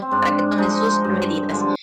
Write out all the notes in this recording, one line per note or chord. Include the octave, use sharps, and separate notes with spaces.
C4
G#2 D4
F3 G#3 D#4
G2
D3 F3 G#3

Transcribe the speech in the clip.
para que tomen sus medidas.